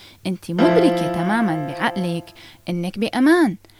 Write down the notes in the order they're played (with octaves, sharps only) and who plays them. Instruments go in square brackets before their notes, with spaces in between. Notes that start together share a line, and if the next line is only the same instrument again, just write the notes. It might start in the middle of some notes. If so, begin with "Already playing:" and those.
[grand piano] F3 E4